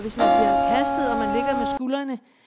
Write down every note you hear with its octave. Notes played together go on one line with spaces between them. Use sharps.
D#3 A#3 C#4 F4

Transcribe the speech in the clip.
Hvis man bliver kastet, og man ligger med skuldrene